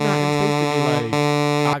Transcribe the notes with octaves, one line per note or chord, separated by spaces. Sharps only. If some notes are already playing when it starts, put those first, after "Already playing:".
Already playing: D3
D3